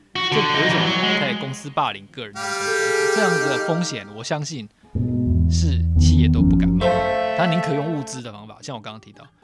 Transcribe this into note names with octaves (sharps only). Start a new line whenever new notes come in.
F#4
D3
D#4 F#4
E3 G3
F#3
G#3
G3 G4 F5
G#4 A4
D#4
G#2 B2
E2
E2 D#3 B3
G1 F#2 F3 C#4
A3 A4 C5 E5 F5 A5